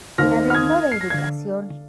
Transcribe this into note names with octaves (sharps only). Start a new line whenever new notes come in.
D#2 D#3 C4 F6 A#6
F6
D#6 G#6
C7
A#6
G#6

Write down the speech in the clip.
Y hablando de educación,